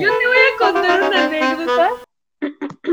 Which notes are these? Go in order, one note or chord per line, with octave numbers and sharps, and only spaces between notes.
A4 B4
A4 B4
E4 F#4
F4 G4
D#4 F4
C#4 D#4
C4 D4
C4
B3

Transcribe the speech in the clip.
Yo te voy a contar una anécdota.